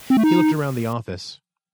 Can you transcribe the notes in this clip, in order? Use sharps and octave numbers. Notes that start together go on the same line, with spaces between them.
C4
A3
D#4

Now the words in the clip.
He looked around the office.